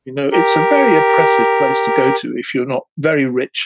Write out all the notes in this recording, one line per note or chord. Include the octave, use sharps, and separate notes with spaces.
G4 A#4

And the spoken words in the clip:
You know, it's a very oppressive place to go to if you're not very rich